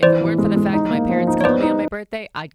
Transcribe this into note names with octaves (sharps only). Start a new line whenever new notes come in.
E3 C5 D5
E3
G#3
G#3
D#4
A#3
F3
D#4
C#5
B3 C5 D5
D#4